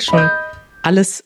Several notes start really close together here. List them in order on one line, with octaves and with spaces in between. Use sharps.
B5 D#5 G6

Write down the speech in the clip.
schon alles